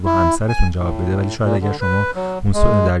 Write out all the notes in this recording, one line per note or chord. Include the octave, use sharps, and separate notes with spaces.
E4
G#5
A2
A#2
D3
B4
F#3
G#3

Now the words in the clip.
با همسرتون جواب بده ولی شاید اگر شما اون در